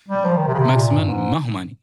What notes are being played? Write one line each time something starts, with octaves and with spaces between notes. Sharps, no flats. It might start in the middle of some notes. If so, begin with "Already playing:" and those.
G3
F3
D#3
C3
C#3
C3
A#2
G2
G#2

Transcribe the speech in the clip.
ماكسمان ما هو ماني.